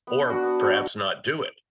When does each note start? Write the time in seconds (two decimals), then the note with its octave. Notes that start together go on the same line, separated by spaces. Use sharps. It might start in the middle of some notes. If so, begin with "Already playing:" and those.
0.07 B3
0.25 D4 F#4
0.43 B3
0.61 D4 F#4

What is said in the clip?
Or perhaps not do it